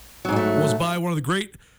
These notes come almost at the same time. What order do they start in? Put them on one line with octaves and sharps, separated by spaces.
F#3 G#2 G#3 A3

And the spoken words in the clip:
was by one of the great